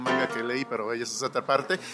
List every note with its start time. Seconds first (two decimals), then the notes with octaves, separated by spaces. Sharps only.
0.06 F3 G3 A3 C4 F#4 G4
0.30 A#3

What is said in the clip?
manga que leí, pero ellos es otra parte.